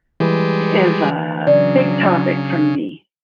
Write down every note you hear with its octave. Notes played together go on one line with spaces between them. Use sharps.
E3 G3 G#3 B4
C#3 F#3 D4 D5